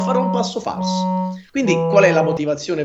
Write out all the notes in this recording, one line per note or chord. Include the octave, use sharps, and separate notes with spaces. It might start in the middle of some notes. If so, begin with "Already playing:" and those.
Already playing: F#3
F#3
E3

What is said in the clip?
farò un passo falso. Quindi qual è la motivazione